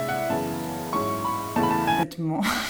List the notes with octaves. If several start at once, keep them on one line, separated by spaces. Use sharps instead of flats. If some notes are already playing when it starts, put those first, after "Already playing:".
Already playing: A2 G#3 D4 E5
F#5
F#2 C#3 E3 B3 A5
G#2 F#3 C#4 E4 C#6
B5
E2 C#3 E3 A3 E4 A5
B5
A5
G#5